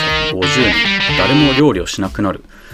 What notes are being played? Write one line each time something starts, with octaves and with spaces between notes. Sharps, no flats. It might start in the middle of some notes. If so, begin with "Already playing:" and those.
Already playing: D#3
D3
G#3
A#3
G3
G3
D3
C3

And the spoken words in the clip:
1950年 誰も料理をしなくなる